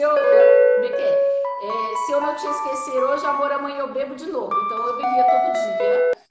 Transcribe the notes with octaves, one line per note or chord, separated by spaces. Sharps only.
C#5
B4
A4
B4
C#5
B5
C#6
B5
A5
D6
D6
C#6
C#6
D6
D6
F#5
E5
E5
B4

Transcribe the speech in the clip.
eu, eu é, se eu não te esquecer hoje, amor, amanhã eu bebo de novo. Então eu bebia todo dia.